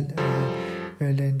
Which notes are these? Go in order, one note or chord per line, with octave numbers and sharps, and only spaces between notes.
F#2 F3 G3 A4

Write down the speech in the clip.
e, verilerin